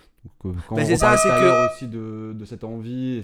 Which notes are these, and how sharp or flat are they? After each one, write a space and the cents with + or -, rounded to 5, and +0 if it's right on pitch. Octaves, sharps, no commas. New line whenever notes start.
D#5 +45 D#6 -45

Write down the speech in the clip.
Donc, euh, quand Bah, on c'est ça, c'est que- aussi de, de cette envie et